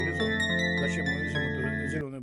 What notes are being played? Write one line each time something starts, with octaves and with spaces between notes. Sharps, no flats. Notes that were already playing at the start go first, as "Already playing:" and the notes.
Already playing: F2 D3 A#6 B6
A3 A6
A#6
F3
B6
F3 A#6
D3 A6
D3 G#6
A3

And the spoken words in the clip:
резон. Зачем мы везем эту зеленую